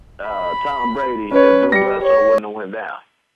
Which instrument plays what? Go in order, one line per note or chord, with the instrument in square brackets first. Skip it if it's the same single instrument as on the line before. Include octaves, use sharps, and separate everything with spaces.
[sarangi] B5
[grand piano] C#4 C#5 [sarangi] B4
[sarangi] G3 [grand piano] A#6 C#7
[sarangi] C#5